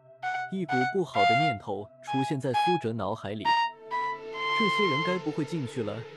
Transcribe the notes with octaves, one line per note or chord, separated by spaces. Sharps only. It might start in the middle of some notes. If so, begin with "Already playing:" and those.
F#5
F#5
F5
G#5
G#5
A#5
B5
C6